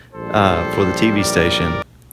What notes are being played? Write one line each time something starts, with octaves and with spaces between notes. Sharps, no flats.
A#1 A2 G3 A4 C5
A#4 D5